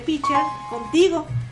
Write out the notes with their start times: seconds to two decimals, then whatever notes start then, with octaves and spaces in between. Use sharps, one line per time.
0.24 C#6
0.34 G#5 C6